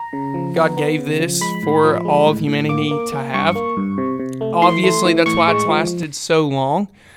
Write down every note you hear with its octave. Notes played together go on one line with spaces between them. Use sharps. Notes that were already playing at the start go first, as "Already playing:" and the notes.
Already playing: A#5
C#3
F3
B3
B3
C#3
F3
G#3 B5
A2
F3
G#3
A2
A2
A#3 D6
A#3
A#3
G2 C#6
A#3
G2
C3
C3
A3
E3 C6
A3
E3
A2 C#6
G#3
F3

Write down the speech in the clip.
God gave this for all of humanity to have. Obviously, that's why it's lasted so long.